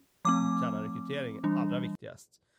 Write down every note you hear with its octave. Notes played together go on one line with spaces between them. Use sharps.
F3 A3 C4 D6
E3 G3 D4